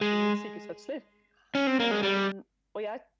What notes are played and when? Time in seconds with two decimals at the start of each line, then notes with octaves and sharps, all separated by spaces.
0.01 G#3
1.55 C#4
1.67 C4
1.80 A#3
1.91 G#3
2.03 G3